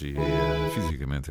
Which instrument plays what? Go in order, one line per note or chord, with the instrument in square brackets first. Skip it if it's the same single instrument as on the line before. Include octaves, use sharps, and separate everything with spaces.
[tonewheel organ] D#3 G#4 [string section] E4 B4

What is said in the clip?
E uh, fisicamente